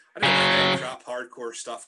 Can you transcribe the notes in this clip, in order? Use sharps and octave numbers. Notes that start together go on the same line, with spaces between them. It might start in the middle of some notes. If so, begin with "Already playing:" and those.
C#3 F#3